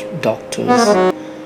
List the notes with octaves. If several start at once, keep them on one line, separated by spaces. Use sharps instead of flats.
B3
A#3
G#3
F#3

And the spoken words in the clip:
doctors